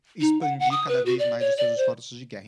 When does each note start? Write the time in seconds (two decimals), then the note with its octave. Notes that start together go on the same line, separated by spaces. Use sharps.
0.21 D#4
0.41 F#5
0.60 F#5
0.71 D#6
0.89 B4
1.06 F#4
1.19 D5
1.40 C#5
1.58 D5
1.78 C5